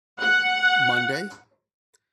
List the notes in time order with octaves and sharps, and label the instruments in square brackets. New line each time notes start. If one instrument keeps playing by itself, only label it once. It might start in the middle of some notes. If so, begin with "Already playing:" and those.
[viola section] F#5